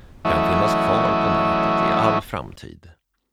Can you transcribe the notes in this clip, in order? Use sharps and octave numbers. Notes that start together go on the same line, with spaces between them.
E3 F#3 A3 C#4 E4 D#5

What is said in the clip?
kan finnas kvar på nätet i all framtid.